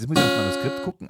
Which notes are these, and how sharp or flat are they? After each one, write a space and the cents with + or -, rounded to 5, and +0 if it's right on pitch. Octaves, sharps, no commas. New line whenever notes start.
C#4 +0 F4 +35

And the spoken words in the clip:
Jetzt muss ich aufs Manuskript gucken.